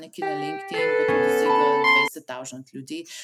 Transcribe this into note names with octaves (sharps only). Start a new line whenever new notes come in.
G4
A4 B4 C7
B3 C#4
A5 B5
C6